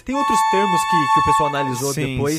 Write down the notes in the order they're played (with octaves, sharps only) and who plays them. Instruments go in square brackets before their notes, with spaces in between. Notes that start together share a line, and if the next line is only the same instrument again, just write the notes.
[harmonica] A5 C#6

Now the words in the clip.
Tem outros termos que, que o pessoal analisou Sim, depois.